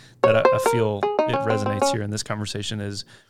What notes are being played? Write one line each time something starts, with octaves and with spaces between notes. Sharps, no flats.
C#5
C5
A#4
G#4
D#4
C#4
C4
C4
C#4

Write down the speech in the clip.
that I, I, feel it resonates here in this conversation is,